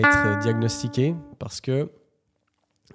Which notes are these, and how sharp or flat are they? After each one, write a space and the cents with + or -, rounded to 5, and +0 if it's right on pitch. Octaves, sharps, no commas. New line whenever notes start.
D4 -30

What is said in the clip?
être diagnostiqué parce que